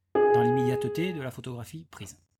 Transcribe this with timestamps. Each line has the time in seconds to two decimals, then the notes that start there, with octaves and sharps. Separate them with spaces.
0.15 G#4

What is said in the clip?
dans l'immédiateté de la photographie prise.